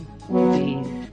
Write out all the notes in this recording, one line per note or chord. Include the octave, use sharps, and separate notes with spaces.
F#3 B3